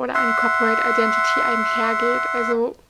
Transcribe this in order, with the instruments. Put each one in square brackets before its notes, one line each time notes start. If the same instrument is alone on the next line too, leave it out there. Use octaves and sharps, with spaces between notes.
[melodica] E5 F#5 C6